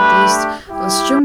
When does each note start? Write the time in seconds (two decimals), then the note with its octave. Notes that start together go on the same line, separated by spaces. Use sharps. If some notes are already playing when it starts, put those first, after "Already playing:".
Already playing: A3 D4 G4 B4
0.70 G3 E4 G4